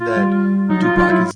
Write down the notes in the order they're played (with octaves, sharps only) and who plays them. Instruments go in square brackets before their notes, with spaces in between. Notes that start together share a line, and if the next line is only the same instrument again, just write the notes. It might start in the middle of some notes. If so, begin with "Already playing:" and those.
Already playing: [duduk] F4
[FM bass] G3
[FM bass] F#3 [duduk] D#4
[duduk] F4
[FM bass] F#3 [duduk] F4
[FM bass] F#3 [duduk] E4